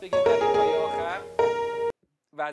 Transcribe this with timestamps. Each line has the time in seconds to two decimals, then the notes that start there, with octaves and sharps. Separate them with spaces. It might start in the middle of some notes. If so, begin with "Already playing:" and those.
0.13 C#5
0.26 A#4
0.41 G#4
0.54 G#4
1.39 A#4